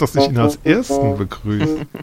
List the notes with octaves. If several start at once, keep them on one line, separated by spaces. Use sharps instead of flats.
C#3
D3
D#3
C#3
D#3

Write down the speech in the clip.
dass ich ihn als Ersten begrüße.